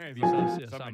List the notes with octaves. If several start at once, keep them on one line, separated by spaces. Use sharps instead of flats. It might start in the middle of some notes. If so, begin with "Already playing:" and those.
F3 G#5
F3